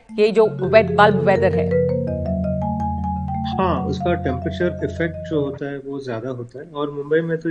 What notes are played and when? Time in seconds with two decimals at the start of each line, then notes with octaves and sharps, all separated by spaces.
0.09 A3
0.27 F#3
0.45 C#3
0.59 F#4
0.63 F#2 G4
0.81 F3
0.88 G#4
0.99 C#3
1.11 A4
1.18 A#3
1.36 F#2 A#4
1.53 F3 A#4
1.71 C#3 B4
1.89 A#3 C5
2.07 E2 D#5
2.25 F#3 E5
2.44 C#3 D#5
2.62 A3 G#5
2.80 E2 G#5
2.98 F#3
3.04 G#5
3.16 C#3
3.28 G5
3.35 A3
3.44 G5
3.52 F2 F#5
3.71 F#3
3.77 F#5
3.89 C#3
4.00 F5
4.07 F2
4.24 F2 F5
4.42 F#3 E5
4.60 C#3 D#5
4.79 F2 E5
4.97 F2 D#5
5.14 E3 D#5
5.33 C3 D5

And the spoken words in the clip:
ये जो वेट बल्ब वेदर है। हाँ उसका टेम्परेचर इफ़ेक्ट जो होता है वो ज़्यादा होता है। और मुंबई में तो